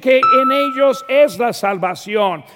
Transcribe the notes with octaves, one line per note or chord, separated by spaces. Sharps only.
E6